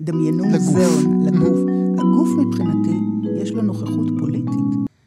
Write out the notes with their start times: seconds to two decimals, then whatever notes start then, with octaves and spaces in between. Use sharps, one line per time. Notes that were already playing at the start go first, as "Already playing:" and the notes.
0.12 B3 D#4 F#4
0.44 F#3
0.74 B3 F#4
1.05 F#3
1.37 C#4 F#4 B4
1.68 F#3
1.99 B3 E4
2.31 A2
2.61 G#3 D#4
2.92 A3
3.23 E4 G#4 B4
3.54 A2
3.86 E3 B3 D#4
4.17 B2
4.47 G#3 C#4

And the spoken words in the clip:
דמיינו מוזיאון, לגוף. Mm-hmm. הגוף מבחינתי, יש לו נוכחות פוליטית.